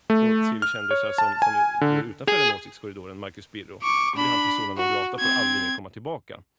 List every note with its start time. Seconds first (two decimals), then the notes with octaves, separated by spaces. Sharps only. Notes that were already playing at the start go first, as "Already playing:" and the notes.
0.10 A3
0.62 F6
0.91 C#5
1.18 A5
1.42 G#5
1.81 D3
2.28 G#4
3.83 C#6 D6
4.16 D4 B5
4.77 F#4
5.19 C4 G#6